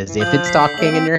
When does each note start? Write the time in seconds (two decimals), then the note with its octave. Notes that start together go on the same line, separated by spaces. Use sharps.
0.08 E3
0.20 F3 F4 D#6 G6 F#7
0.46 B6 C7
0.59 D3
0.78 C#3 A3 D7 F#7
0.91 A#3 C4